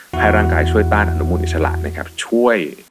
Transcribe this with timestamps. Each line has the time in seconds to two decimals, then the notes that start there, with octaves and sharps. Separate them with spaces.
0.13 E2 E4 F#4 F#5